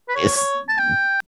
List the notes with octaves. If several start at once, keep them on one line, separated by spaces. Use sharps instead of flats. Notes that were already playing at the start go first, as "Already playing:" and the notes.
B4
C#5
C#5
A5
G5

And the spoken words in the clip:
it's